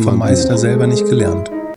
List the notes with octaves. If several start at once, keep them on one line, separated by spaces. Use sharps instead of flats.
C4
G#3
A3
G#3
E4
D#4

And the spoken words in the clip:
äh, Mal. Vom Meister Buch. selber nicht gelernt.